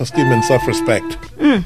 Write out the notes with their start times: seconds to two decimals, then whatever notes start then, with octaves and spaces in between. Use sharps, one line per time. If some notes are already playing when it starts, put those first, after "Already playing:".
0.11 F4 A5
0.60 E4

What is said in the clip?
esteem and self respect.